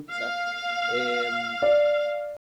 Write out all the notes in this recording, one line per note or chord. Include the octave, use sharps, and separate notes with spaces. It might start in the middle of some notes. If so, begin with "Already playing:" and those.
F5
D5